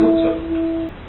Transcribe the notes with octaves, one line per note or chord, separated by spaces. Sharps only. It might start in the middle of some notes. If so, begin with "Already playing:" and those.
Already playing: E4
E4